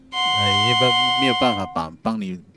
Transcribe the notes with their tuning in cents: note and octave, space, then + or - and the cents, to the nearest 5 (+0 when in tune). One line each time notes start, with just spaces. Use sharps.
F#5 -20 C6 +0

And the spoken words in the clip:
呃，也不没有办法把帮你